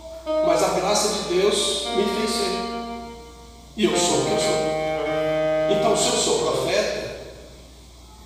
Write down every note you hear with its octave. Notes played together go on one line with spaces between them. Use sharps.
D#4
D4
A#3
F3
C3
D#3
D#3
D3
D#3
A#2
C3